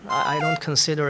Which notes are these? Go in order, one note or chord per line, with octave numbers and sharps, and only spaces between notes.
C6
B5
F5